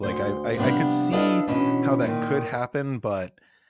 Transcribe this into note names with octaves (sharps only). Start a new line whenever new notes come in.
D2 C5
C3 F3 G3 B3 D4
D4 E4 F4 A4 B4 D#5
B2 E3 C#4 D4 D#5
A#2 D#3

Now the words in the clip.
Like I I, I could see how that could happen, but